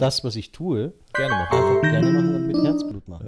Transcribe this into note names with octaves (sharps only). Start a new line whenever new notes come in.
D5 C6 F#6 G6 B6
G#5 C#6 G6
G4 A4 E5 A#5 C6 C#6
D#3 G6 A#6
F3 E4
D4 D#4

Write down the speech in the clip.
das, was ich tue, gerne machen. einfach ja. gerne machen und mit Herzblut machen.